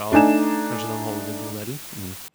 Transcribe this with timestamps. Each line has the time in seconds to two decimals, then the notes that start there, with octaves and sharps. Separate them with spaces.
0.12 A3 D4 D#4 G#5 E7